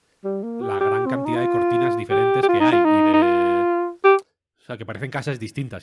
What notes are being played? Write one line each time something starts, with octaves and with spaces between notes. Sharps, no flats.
G3
A#3
G4
G4
C4
C#4
D#4
F4
G4
G4
F4
D#4
F4
D#4
D#4
F4
G4